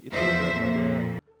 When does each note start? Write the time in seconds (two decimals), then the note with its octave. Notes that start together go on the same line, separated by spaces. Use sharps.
0.11 E2 F3 C5 E5
0.51 F2 A#2